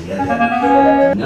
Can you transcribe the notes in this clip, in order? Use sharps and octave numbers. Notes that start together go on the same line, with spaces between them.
C#4
A#3
A#3
B3
C#4 B4
C#5
D#5
C#5